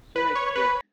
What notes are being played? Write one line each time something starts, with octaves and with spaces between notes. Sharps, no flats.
B4
C#5
B4